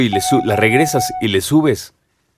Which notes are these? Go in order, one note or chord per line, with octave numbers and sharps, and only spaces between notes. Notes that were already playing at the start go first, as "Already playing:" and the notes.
F#5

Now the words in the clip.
y le la regresas y le subes,